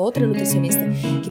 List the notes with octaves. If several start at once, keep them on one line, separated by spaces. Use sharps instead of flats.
C#3
G#3 C#4
C#3
G#3 C#4
C#2
C#3 E3 A#3 E4